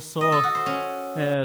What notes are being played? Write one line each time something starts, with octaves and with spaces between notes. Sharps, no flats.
D#5
A4
F#4
C5
C#4